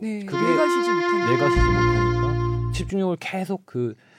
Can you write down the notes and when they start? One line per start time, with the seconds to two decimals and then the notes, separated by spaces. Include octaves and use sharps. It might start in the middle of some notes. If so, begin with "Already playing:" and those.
0.31 F4
1.56 A#1